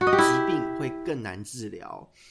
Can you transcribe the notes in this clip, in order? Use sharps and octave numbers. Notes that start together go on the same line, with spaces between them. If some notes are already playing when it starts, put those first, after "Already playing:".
F#4
D#5
G4
E4